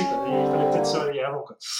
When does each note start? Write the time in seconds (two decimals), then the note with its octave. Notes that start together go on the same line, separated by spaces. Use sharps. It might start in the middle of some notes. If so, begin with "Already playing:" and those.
Already playing: C#4
0.26 D3 G3 C4
0.73 A#3